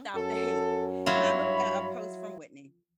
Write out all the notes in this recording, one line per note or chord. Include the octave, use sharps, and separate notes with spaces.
F#2 A4
G2 F#3 E4 F4 C#5 B5